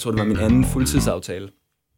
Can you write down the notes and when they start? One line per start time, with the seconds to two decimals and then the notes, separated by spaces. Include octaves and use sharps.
0.17 A2
0.34 F2
0.49 C2
0.62 E1
0.79 D2
0.96 A1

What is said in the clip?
tror det var min anden fuldtidsaftale,